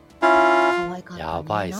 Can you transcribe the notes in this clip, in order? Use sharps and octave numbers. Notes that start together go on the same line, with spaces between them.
C#4 E4 F4